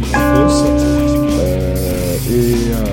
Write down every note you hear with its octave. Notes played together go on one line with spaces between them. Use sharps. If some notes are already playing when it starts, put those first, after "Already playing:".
D4 C5 G#5